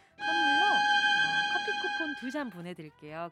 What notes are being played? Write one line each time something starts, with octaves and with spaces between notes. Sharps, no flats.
G#5 G6